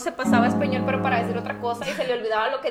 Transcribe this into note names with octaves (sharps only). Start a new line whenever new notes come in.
G#2 F#3 G#3 A3 C#4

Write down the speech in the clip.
se pasaba a español pero para decir otra cosa y se le olvidaba lo que